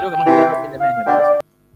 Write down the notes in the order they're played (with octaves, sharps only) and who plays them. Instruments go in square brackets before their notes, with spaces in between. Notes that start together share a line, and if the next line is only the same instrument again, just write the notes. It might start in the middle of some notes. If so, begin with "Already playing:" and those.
Already playing: [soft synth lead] G5
[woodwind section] C3 E3
[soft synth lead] F5
F5
[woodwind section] B2 D3 [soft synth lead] G5
[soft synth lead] D5